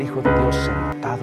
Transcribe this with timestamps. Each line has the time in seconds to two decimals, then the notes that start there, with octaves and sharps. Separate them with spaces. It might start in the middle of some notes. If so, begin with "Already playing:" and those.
0.25 C#2 B4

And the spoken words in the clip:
Hijo de Dios sentado